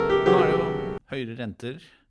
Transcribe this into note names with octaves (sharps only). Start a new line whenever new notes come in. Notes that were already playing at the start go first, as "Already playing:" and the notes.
Already playing: C#3 F#3 B3 A4 A#4
G4
C#3 F#3 B3 G4
F#4
G4